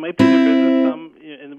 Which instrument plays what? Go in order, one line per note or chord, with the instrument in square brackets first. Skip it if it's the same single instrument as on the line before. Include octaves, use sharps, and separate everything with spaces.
[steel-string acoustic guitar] C4 E4